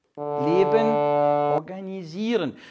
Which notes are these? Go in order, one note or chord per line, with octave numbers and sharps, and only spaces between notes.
D3